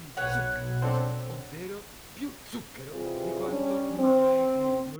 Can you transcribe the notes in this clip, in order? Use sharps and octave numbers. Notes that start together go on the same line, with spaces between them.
B1 B4 C#5 F#5
C4 D4 A4
C3 E3 G3 F4 G#4
G3 C#4 D4
C4